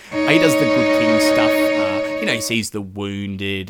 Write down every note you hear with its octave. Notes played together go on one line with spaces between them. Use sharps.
D#4 C#5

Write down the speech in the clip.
Uh, he does the good king stuff. Uh, you know he sees the wounded.